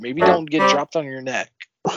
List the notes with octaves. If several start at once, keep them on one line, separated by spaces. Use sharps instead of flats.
F#2 F#3 A3 D4 F#4
G3 C4 G4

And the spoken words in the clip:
Maybe don't get dropped on your neck.